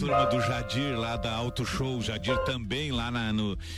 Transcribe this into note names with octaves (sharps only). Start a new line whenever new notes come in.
C5 D5 F5 D#6
C5 F6